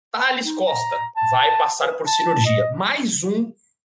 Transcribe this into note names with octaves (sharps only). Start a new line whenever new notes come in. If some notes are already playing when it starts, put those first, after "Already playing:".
D#4
A#5
A5
B4
A5
D#5